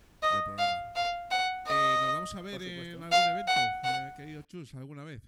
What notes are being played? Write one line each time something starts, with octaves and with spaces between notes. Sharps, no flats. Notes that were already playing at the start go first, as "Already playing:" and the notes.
D#5
F5
F5
F#5
D#5
F5
F#5
F#5